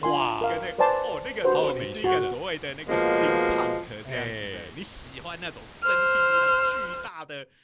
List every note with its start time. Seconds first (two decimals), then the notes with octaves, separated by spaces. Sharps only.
0.03 D4 F4 G#5 C6
0.41 A#4 F5
0.78 B4 C5 D5 G#5 A5 C6
1.44 D4 F#4 G4 B4 C5
2.04 F#4
2.88 B2 F3 G#3 A#3
5.82 C5 F6